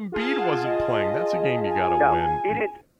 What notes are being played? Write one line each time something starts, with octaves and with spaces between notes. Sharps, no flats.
F4 G#4 A5
F#5
D#5
G#5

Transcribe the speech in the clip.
Embiid wasn't playing. That's a game you got to No, win. he didn't.